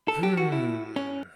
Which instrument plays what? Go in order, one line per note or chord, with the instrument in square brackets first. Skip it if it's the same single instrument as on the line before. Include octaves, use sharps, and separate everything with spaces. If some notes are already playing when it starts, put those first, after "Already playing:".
[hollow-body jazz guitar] A4
G4
F#4
E4
C#4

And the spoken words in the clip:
Hm,